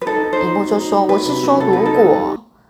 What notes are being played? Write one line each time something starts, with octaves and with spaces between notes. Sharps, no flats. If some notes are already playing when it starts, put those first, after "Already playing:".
B4
D#4 A4
D#4
C5
D#4
F#3
D#4
D#4
F#3 B4
C3
F#3
C3 A4
D#4 B4
A4
D#4
G3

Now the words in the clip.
荧幕就说：“我是说如果。”